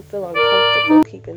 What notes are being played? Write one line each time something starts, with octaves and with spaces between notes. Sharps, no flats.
A#4 D5
D#4